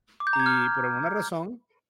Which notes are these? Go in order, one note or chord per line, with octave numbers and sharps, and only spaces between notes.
D6
G6
A#5
G#6
F6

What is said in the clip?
y por alguna razón,